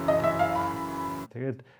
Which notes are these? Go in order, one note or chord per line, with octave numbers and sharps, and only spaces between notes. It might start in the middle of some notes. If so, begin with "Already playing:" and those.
Already playing: F#2 C#3 E3
D#5
E5
F5
B5